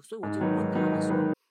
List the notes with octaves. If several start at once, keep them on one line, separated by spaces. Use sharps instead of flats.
G#2
D#3 F#3 D#4 B4
G#2
D#3 F#3 D#4 B4
G#2
D#3 F#3 D#4 B4